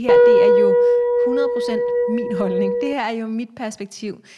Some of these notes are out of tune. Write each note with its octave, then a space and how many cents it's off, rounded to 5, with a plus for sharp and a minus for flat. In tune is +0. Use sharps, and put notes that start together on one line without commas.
B4 -35